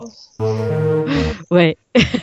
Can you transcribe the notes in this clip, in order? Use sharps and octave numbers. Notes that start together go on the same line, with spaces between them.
A2 A4
A#4
D#3
D#2 A#4